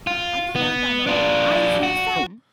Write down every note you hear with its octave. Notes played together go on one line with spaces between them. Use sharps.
F4
B3
D4 F4
F#4